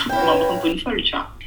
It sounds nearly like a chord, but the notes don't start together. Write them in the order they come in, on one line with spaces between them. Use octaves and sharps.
G5 E4 C#4 F#4 B4